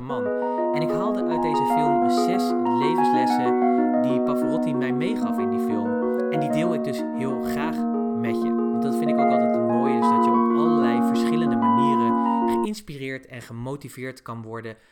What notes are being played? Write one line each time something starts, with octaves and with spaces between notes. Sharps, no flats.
B3 B4
G#4 D#5
B3 A#5
F4 D#5
B3 D#5
G#4
B3
F4
A#5
B3 G#5
G#4 A#5
B3 F5
F4 F5
B3
G#4
B3
F4
B3 A#5
F#4
B3 G#5
D#4
B3 F#5
F#4
B3 F5
D#4
B3 D#5
F#4
B3
D#4
B3
F#4
B3
D#4
A#3
F#4
A#3
D#4
A#3 B4
F#4 B4
A#3 C#5
D#4 F5
A#3 D#5
F#4
A#3
D#4
A#3
F#4
A#3
D#4
A#3
G#4
A#3
F4
A#3
G#4
A#3
F4
A#3 D#5
G#4 F5
D#5
A#3
F4
A#3 G#5
G#4
A#3 B5
F4
A#3 C#6
F4
A#3
C#4
A#3
F4
A#3
C#4
A#3 B5
F4
A#3
C#4
A#3 A#5
F4